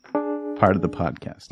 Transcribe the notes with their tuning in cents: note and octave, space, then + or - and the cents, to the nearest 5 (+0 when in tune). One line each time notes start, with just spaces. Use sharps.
D4 +0 G#4 +10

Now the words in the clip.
part of the podcast.